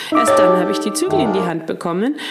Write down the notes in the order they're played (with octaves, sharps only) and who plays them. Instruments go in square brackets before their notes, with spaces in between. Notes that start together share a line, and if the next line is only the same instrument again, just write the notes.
[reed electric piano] D#4 D6 [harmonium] E5
[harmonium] G4 A4 [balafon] C#5
[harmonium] F#2 D#3 A3
G#3 A#3 D4